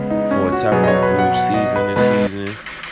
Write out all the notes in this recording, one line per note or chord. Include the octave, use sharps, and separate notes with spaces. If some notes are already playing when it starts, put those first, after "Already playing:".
Already playing: C#3 G#3 B3
D#4
C#4
F#4
B2 F#3 B3 G#4
D#5
C#5
B4
F#5
F#5
D#5
B4
B2 G#3 B3 B4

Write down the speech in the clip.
for a terrible season this season.